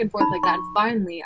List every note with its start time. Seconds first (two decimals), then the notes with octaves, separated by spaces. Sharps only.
0.20 D#4 B5
0.43 C#6